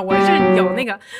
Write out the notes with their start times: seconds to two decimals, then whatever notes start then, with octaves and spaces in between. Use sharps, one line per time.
0.11 G3 G4
0.39 F#3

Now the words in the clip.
我是有那个，